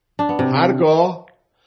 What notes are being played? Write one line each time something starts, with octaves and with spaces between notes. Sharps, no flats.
D4
B3
C3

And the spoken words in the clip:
هرگاه